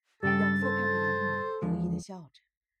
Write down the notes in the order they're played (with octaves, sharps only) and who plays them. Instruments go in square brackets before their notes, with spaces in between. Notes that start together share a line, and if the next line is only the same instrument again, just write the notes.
[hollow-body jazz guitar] G2 C#3 G5 [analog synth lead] G3 [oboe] A4 [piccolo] A6
[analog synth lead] A4 [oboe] C5
[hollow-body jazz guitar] E2 F3 G#3